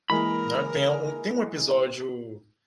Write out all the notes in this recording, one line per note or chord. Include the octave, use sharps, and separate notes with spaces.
E3 G#3 A#3 A#4 B5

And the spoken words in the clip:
Né? Tem, um, tem um episódio.